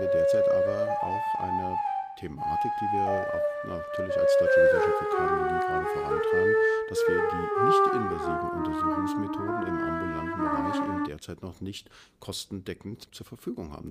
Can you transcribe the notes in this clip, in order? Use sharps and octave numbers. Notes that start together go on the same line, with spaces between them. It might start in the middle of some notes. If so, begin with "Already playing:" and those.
Already playing: C#5
D5
D5
G#5
A5
G#5
A5
G#5
A5
G#5
G5
G#5
D5
D5
C#5
C5
G#4
F#4
G4
F#4
G#4
A#4
A4
A#4
A4
G#4
G4
F#4
G4
G#4
F4
D#4
D#4
D4
D#4
E4
F4
E4
D#4
D4
C#4
D4
C#4
D4